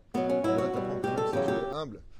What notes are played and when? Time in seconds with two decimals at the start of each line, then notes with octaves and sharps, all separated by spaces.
0.14 B2 F#3 B3
0.29 C#4
0.44 B2 F#3 E4
0.58 F#4
0.74 B2 G3
1.03 B2 G3 G4
1.18 A4
1.32 E2 C#3 F#3 G4
1.48 G4